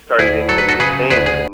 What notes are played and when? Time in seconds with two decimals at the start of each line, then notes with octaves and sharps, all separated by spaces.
0.19 D2 E4 G#4
0.49 F#3 A4
0.58 B4
0.69 F#4 A4
0.80 C#3 G#4 B4
1.10 D2 G#4 B4
1.26 G#4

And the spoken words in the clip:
started any of these things and